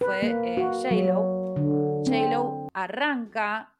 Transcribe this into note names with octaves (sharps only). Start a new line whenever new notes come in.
B4
A#3
F#4
F#3
D3
C4